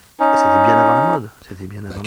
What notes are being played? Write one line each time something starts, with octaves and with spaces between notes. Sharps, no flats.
C#4 D#4